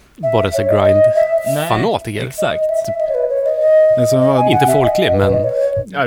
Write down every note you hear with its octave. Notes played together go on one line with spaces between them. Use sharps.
E5
C#5
D#5
D#5
E5
D#5
E5
E5
D#5
C#5
B4
C#5
D#5
D#5
D#5
G#5
F#5
E5
D#5
D#5
B4
D#5
C#5
C#5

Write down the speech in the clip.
bara så grind-fanatiker. exakt. Som var, Inte folklig, men Ja,